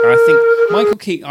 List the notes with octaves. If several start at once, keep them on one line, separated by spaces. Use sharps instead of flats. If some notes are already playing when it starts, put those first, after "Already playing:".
Already playing: A#4
A#4
G#4